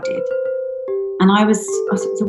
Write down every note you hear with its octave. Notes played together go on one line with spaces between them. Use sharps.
C5
B4
C5
C5
G4
G4
A4
B4
G4